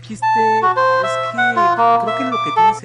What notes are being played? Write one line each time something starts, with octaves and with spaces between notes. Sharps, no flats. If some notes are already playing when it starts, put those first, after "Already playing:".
A5
F#4
C5
E5
F#5
F4
A#3
E5
D6
A4